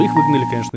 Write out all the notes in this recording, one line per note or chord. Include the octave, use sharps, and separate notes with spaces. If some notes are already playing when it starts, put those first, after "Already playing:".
Already playing: A#2 F3 B3 D4 G#5 A#5
A#5